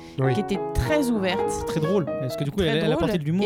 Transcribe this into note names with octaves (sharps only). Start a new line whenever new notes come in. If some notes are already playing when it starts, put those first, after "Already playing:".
Already playing: E2
C#3 F#4
E3 G#4
E2 A#4
G#2
A#4
G#4
D#3
A#4
G#2
C#5
D#3 D#5
E5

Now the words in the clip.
Oui. qui était très ouverte. Très drôle, parce que du coup, elle, elle apportait de l'humour.